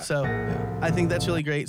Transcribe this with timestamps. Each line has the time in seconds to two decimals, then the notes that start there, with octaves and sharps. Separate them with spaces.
0.23 A#1 A2 G#4 F#5 A6 A#6
0.48 C2 F3
0.88 A1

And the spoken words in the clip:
So Yeah. I think that's really great.